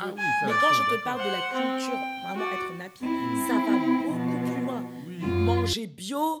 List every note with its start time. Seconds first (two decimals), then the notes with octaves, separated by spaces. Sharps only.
0.18 G#5
0.49 D5
1.15 C5 F#5
1.53 C4
1.86 G5
2.35 F#4 D5
3.01 C4 E4
4.08 B2 F3
5.19 F#2 F4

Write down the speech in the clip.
Ah mais quand je te parle de la culture, vraiment être nappy, hmm. ça va beaucoup plus loin. Manger bio,